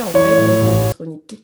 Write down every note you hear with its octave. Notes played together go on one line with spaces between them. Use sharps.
E3 C#5
A2
A1